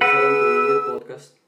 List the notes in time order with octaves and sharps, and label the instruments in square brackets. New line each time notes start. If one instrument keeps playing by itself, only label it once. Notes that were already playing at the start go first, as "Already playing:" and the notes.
[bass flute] G#4 [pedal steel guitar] B4 F#5 [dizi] E6